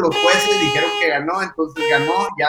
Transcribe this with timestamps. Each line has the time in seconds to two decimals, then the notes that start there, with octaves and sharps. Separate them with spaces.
0.12 G#4
1.77 A#4